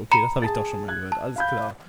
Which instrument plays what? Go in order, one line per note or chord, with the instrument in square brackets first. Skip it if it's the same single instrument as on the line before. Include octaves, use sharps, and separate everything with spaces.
[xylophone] A#5 B5 C#7
[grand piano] G#4 A5 A6
F#6 G#6
[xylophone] A5
[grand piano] F5 B5 G6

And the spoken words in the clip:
Okay, das habe ich doch schon mal gehört. Alles klar.